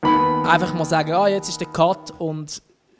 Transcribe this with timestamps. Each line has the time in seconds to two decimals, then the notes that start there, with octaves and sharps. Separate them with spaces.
0.03 D#2 B3 B5